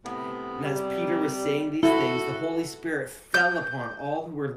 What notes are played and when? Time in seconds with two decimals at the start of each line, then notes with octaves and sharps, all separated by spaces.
0.05 A2 C3 B3
0.65 C3 G3
1.83 E4 F#4 A4
3.34 G6